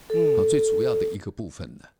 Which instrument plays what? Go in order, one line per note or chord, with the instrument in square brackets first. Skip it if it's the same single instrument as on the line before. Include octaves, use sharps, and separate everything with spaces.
[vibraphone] A4